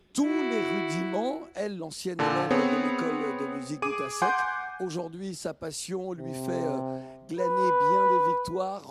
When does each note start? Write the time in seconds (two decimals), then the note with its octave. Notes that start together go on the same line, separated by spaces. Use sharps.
0.22 E4 F#4
2.19 A#2 D3 A5
2.51 B3 C4 G#4 C#5
3.82 G#4 D6 D#7
4.22 F#5 G#5 C6 D6 G6
6.18 C3
7.39 B4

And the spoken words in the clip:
tous les rudiments. Elle, l'ancienne élève de l'école de musique d'Outasek. Aujourd'hui, sa passion lui fait euh, glaner bien des victoires,